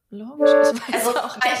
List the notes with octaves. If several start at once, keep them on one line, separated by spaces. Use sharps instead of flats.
D4 A4 C#5